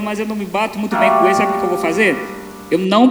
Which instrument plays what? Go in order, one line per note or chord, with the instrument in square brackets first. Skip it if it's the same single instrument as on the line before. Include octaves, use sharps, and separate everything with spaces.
[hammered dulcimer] G3 A3 A#3 D4